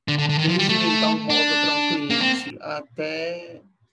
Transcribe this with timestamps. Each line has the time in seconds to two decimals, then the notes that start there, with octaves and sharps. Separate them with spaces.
0.08 D3
0.18 D3
0.29 D3
0.38 D#3
0.49 F3
0.59 G3
0.69 A3
1.30 D4
2.10 A#3
2.20 C4